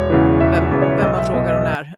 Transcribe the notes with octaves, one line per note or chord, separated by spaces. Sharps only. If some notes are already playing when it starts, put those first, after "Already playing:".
Already playing: E1 C#5
E2 C#3 E3
E1 E5
E2 C#3 E3
C#5
B1 D#5
E5
B2 D#5
D#5